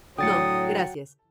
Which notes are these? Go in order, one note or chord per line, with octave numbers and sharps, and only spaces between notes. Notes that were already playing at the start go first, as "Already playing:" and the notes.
A2 D3 F#3 G5 D#6 A6 C#7